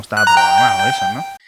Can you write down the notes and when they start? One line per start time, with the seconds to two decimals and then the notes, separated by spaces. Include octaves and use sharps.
0.17 F#6
0.27 A#5
0.37 G5
0.47 G5